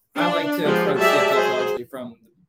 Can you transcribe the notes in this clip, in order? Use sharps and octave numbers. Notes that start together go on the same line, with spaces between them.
D4
F3 G#3 B3 F4 G4
F#3 G#3 G4 D5 E5 A5
F#3 G#4 C5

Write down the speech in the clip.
I like to approach CFF largely from